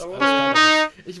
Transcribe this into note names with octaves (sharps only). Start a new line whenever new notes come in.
C#4
D#4